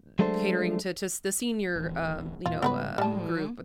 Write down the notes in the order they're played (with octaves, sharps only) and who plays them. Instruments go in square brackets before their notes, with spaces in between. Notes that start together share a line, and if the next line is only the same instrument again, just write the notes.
[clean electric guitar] F#3 G#3 A3 D4 A4 C5
[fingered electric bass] D1 E3
[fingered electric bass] E2 A#2 E3 [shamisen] F4
[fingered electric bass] G#2 C#3 G3 [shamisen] B3 A#4 B4
[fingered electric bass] A2 [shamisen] G3 A5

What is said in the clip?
catering to just the senior, um, you know, uh, group.